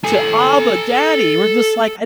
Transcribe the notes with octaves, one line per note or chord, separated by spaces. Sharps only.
A4 G#5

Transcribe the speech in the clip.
to Abba, Daddy. We're just like, I